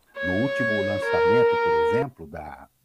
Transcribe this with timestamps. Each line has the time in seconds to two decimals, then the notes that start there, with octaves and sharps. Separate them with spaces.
0.18 C#5
1.04 A#4
1.47 A#4